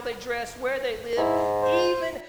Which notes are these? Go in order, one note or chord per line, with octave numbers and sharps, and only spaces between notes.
G#2 E4
C5